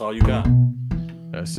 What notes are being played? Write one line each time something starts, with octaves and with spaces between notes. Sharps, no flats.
A2
B2
E3